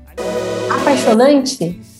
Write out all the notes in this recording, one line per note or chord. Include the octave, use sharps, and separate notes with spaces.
A2 F#3 B4 D#5
C#5 E5